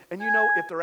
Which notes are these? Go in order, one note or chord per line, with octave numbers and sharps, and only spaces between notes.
G#5